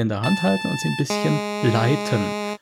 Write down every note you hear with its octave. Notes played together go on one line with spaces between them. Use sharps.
A5
G#3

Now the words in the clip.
in der Hand halten und sie ein bisschen leiten.